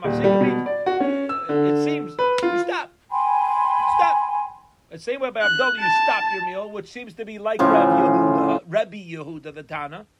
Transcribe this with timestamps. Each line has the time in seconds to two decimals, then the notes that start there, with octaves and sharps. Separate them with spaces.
0.04 D#1
0.24 G3
0.41 B2
0.66 D5
0.86 F#4
1.00 C#4
1.29 E6
1.49 D3
2.19 B4
2.43 F4
3.11 G5 G#5 B5 C6
5.41 F#6
5.79 A5
7.59 A2 C#3 F3